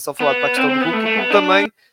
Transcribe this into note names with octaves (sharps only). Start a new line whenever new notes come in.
B3
C4
C4
B3
A3
A3
B3
D4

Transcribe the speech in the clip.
só falado para a questão do rookie, como também